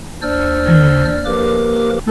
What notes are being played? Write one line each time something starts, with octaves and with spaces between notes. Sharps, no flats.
D#2 D4 C5 D5 E6 F6
F3 A#3 G4 A#4 B4 D6